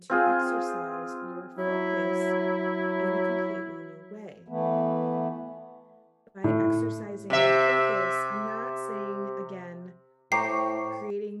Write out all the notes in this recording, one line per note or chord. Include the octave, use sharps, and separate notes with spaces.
C4 F4 G#4
F#3 E4
E3 A3 B3
A2
C3 E5
A2 C5 G5 A#5 C#6 D6 C7